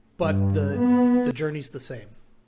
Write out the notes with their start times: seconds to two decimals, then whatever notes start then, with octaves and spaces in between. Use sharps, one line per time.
0.22 G2
0.78 B3